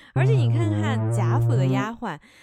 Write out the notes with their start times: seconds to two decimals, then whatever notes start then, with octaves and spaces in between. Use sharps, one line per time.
0.16 C3
0.39 A#2
0.63 G#2
0.86 A2
1.10 A#2
1.56 C3